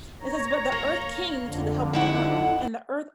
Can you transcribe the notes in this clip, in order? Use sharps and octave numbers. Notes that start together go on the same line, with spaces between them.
C#5 A#5
A#3
F2 D3
D#3 E4 F#5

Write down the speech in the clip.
It says, But the earth came to the help of the woman, and the earth